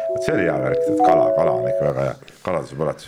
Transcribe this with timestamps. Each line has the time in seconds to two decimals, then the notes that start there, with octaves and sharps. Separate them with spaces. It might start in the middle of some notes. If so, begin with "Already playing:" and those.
Already playing: C#5 E5
0.09 F#4
0.28 D#4
0.48 G#4
0.67 B4
0.86 D#4
1.00 F#5
1.06 F#4 E5
1.25 C#5
1.44 F#4
1.63 C#5